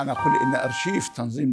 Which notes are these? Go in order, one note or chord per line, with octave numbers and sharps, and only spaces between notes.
G5 A#5 D6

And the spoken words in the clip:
أن أقول إن أرشيف تنظيم